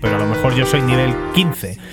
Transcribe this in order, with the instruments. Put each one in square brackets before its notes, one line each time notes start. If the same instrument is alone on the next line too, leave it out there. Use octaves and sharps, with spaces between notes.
[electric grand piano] D#3 B4
B4
F2
G4
D#3 F4